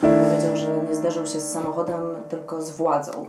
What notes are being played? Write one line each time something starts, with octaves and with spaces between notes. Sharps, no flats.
D#3 A3 D4 E4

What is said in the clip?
Powiedział, że nie zderzył się z samochodem, tylko z władzą.